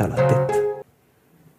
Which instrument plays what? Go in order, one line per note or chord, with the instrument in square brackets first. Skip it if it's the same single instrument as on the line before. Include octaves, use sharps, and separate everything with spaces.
[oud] C#3 F#3 C5
G#4